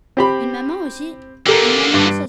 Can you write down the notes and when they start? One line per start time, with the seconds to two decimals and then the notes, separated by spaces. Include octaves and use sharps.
0.17 C4 G4 B5
1.46 D3 A#3 G4 A4 A#4
1.94 G2